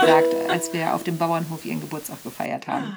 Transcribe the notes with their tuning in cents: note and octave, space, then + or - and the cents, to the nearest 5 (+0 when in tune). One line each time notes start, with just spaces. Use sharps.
E4 +0 B4 -15